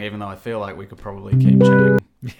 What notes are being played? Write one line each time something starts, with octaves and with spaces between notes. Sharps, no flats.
C3
G3
B4
G#4